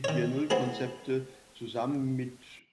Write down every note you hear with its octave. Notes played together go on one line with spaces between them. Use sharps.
D#3 C#5
B3 C4 E4 G#4